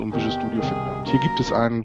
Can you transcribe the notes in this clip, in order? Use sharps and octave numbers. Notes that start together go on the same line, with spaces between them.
E2 C3 D#3 G4
C2 C3 D#3 G#4
F#3 A#3 C#4 A#4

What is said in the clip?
um Visual Studio finde. Und hier gibt es ein